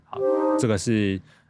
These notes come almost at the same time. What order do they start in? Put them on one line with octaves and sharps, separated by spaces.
G4 C5 D4 D#4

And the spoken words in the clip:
好，这个是